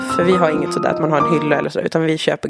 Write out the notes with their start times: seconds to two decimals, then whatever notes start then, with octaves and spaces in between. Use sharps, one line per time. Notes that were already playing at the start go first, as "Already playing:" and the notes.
Already playing: C4 F6
0.10 E6
0.21 E3
0.32 D#6
0.54 F3
0.87 D#4
1.20 A#3 D6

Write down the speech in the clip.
För vi har inget sådär att man har en hylla eller så, utan vi köper